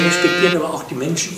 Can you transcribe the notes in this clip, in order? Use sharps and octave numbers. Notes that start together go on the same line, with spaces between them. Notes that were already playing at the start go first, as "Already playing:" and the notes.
Already playing: F3